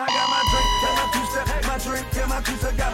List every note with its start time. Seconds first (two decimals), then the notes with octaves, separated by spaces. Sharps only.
0.09 A#5 B5